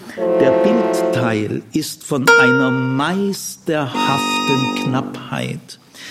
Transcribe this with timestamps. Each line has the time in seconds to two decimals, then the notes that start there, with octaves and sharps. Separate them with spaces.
0.18 F3 F#3 A3 E4 C5
2.27 A#4
3.94 G1 A#5 D#6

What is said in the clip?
Der Bildteil ist von einer meisterhaften Knappheit.